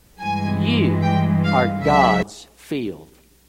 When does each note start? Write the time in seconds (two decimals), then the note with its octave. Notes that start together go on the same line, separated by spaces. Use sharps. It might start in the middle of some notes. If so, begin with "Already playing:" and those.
0.20 G2 E3 G#3 G#5
1.02 G5
1.44 F5
1.84 C#2 C#3 F#3 E5